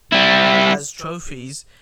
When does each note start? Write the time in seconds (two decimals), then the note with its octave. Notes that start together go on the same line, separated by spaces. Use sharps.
0.13 G3 E4